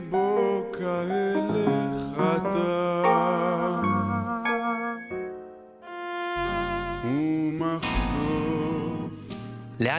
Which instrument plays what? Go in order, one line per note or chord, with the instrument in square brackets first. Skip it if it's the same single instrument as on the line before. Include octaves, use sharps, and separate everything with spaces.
[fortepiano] F#5
A#3
F#5
D#4
A1
C#3
F#3
G3
[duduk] A#3 [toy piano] G#4 A#4 G5 [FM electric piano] A#5 C#6 D6
[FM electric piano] G2 C#6
[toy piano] A#4 F5 A5 [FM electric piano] G#6 C#7
[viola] F4
[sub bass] F#1
[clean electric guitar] F2 A#2 G#3 B3 C4 D#4